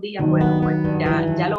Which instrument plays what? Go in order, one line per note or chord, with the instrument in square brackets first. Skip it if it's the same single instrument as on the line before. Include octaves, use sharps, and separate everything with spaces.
[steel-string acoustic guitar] G2 [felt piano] D#3 F#3
[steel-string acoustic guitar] B3
B3
G2
E3
G2